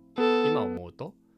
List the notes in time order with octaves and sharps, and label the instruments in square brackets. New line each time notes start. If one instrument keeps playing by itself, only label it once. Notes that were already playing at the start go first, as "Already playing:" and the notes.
[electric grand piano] B3 [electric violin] A4